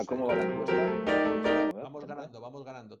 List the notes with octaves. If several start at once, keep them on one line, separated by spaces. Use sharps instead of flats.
C3
F#3 C4 G4 A#4
C3
F#3 C4 G4 A#4
A3
D#4 G4 A#4 D5
A3
D#4 G4 A#4 D5